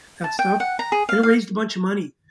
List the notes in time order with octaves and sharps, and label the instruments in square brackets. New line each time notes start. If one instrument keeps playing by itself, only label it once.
[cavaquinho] A5
G5
F#5
A#5
G#4
F5
F5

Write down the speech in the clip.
that stuff. And it raised a bunch of money.